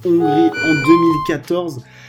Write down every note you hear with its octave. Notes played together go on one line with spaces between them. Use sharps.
G#4 F#5
F#6 D7
C6